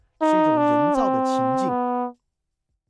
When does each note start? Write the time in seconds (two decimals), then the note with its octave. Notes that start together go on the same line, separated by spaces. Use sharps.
0.21 D#4
0.57 D4
0.95 C4
1.69 B3